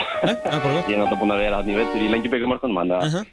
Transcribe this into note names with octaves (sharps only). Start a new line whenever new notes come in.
D#5
D4 F#4 A4 F#5
G5
D4 F#4 A#4